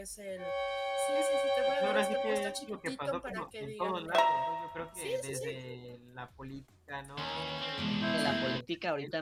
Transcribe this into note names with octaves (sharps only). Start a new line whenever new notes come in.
C#5 G5
E5 A#5
D#2 C#4
C4
B2 E3 F3 G#3 D4
E4 C5
A3 B3 C4 D4 A#4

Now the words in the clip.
es el, sí, sí, sí, te voy a dar Ahora este sí que puesto chiquitito para que en digan. todos lados, ¿no? Yo creo que Sí, sí, sí. desde la política, ¿no? Eh, En la política ahorita.